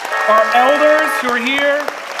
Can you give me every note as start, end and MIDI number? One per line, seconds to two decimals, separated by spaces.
0.11 1.20 69
0.11 1.20 73
0.11 1.20 75